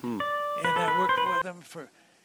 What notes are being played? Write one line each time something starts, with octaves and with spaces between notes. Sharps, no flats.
D5
B4
A4
B4
C5
B4
C5